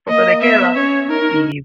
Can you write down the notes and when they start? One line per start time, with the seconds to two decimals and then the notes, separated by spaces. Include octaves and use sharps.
0.08 A#3 D#5
0.42 B3 E5
0.76 C#4 C#5
1.09 D#4 A#4
1.21 D#4
1.33 D#4